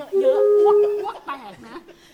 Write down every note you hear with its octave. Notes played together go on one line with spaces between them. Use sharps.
G4
C5
G#4